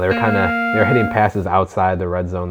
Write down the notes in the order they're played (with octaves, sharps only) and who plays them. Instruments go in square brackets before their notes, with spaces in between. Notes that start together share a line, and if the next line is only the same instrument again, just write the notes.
[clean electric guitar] A#3 [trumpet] F5